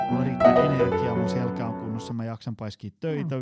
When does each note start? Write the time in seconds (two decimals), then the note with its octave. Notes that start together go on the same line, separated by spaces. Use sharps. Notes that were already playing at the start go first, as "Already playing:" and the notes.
Already playing: E5 G5
0.08 E2 B2 F#3
0.40 E5
0.44 E2 B2 F#3 D#5 F#5
0.56 B4 D#5
0.79 F#2 F#3 B4
0.92 A4
1.15 F#3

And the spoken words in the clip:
mulla riittää energiaa, mun selkä on kunnossa, mä jaksan paiskia töitä, mm.